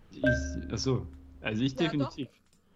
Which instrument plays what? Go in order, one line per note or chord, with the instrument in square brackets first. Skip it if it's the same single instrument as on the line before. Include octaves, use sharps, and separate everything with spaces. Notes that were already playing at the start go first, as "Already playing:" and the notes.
[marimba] D2 G6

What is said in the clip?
Ich, achso, also ich Ja, definitiv.